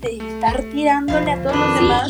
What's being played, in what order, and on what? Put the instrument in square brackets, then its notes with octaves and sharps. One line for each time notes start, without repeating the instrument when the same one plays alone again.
[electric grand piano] A3
[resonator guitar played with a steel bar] B2 F5 [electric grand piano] F3 C5
[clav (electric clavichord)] F2 D#3 [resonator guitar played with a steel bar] B2 B4 [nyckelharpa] D4